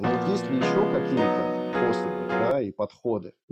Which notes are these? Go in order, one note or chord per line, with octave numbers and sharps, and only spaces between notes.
A#2 F3 B3 F#4
C#3 F3 G#3 B3
F#3 B3 D#4
F#3 B3 F4 G#4
F#3 B3 F4 G#4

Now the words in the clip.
Но вот есть ли еще какие-то способы да, и подходы.